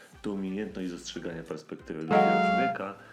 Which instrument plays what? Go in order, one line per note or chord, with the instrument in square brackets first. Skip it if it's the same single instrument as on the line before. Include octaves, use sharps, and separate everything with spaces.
[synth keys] F#3 G#3 [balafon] A4 D#5 F#5 [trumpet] F5